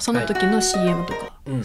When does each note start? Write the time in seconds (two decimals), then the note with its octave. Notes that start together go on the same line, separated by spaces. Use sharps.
0.15 E3
0.35 F#4
0.74 D#5
0.87 C5
1.11 A#4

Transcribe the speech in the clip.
その時の CM とか、うん。